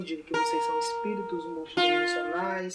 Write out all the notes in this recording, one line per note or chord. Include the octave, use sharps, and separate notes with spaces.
A#4
F4